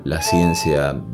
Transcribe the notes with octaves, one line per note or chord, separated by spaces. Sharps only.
G#5
A3 A5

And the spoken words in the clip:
la ciencia